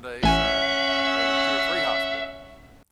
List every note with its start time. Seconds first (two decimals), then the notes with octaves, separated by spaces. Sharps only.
0.24 A1 C#4 E5 F#5 G#5